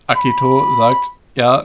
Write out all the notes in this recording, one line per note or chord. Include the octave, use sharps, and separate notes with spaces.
B5